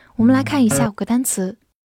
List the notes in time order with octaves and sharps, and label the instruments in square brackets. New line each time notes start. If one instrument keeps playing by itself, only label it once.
[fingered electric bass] A2 G#3 B3
[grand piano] C#3 [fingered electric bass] B3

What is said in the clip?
我们来看一下五个单词